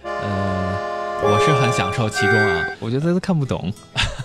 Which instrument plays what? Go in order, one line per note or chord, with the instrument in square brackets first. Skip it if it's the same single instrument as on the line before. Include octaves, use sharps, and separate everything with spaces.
[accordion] G#3 F4 D5
[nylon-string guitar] G#4 C#5 [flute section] G5 D6
[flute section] G4 F#5 G6 [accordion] F5 D6